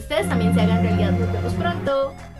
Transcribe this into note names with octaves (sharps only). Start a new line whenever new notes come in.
F#2 F3 F5
G#2 F#3